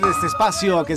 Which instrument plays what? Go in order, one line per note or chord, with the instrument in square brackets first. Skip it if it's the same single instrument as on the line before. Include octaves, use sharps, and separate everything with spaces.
[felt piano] D#6